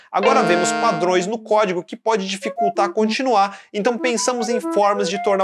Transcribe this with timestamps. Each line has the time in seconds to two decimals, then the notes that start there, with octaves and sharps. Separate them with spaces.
0.23 D#3 A3 A4 A#4 C5 E5 F5
2.42 C#5
2.57 F5
2.75 F4
2.98 A3
3.84 A#4
3.98 E4
4.17 B5
4.36 F#5
4.49 B4
4.62 E4
4.81 D#5
4.95 B4
5.13 F5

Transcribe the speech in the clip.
Agora vemos padrões no código que pode dificultar continuar, então pensamos em formas de tornar